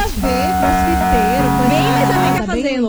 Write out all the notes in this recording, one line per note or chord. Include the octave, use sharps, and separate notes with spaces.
F#2 F#5
F#2
F#2
C#3
C#3
F#3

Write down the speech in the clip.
a ver, crossfiteiro, coisa Bem mais a ver arada, que a bem Fazenda.